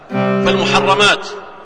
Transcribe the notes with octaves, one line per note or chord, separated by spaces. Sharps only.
C3 G3 C4
C#3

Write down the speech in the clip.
فالمحرمات